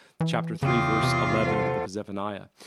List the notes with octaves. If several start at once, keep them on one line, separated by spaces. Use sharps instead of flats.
E3
E2 C#3 F4 G5 D6 D#6
C3
A4 C5 F#5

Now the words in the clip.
Chapter 3, verse 11 of the book of Zephaniah.